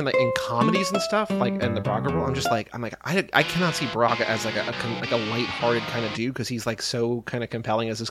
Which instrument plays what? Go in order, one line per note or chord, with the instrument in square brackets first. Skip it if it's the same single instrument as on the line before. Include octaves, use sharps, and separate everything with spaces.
[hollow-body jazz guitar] C5
A3
C#5
E5
G3
G2
C2
E2
F5
[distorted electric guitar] E3 F4
A#2 G#3
B1
C#4 G4
D#3 F3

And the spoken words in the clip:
in like in comedies and stuff like in the Braga role. I'm just like I'm like I, I cannot see Braga as like a, a com- like a lighthearted kind of dude because he's like so kind of compelling as this